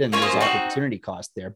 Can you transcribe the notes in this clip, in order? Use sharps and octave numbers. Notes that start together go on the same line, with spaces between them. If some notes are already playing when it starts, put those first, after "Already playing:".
A#3 C#4 F4 C#5 F5
C5 D#5
C4 D#4 F#4